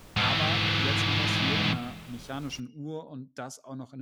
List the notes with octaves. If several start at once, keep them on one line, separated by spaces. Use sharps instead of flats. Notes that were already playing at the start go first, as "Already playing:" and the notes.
G#2 E3